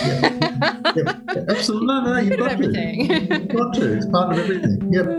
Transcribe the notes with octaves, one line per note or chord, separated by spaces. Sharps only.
B3
B3
A#3
A3
F#3
G3
F3
G3
A3
E3
F3
F#3
G3
A3
G3
F3
G3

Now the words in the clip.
yeah, yeah, yeah absolutely. No, no, you've got everything. to. You've got to. It's part of everything. Yep,